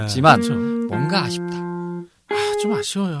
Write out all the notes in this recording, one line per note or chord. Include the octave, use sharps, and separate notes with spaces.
A#3
F3
G#4